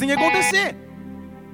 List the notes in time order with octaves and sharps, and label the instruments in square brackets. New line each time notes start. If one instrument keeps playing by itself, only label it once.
[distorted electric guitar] B3 [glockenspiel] G#5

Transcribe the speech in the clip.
têm que acontecer.